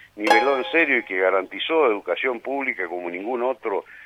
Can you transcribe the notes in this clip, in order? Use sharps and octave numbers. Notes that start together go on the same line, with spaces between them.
C5 G#5